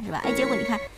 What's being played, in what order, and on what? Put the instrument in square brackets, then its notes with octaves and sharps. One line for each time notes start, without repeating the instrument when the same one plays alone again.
[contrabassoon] A1 [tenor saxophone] A#4 [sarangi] C#5 [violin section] C#6 B6 C#7